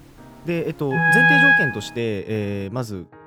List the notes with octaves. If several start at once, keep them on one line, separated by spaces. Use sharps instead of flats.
E3 G#5